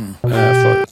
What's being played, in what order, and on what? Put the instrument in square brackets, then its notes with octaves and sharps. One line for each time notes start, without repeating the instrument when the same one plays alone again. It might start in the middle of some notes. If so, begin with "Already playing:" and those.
[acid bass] B2
[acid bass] A#2 [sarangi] G4
[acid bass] B2
A#2